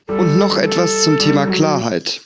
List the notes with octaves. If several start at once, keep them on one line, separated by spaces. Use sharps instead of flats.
G3 A4
A4
G3
F#3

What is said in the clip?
Und noch etwas zum Thema Klarheit.